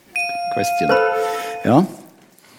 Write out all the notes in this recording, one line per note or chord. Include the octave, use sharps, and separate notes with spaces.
F5 D#7
A4 B4 C5 B5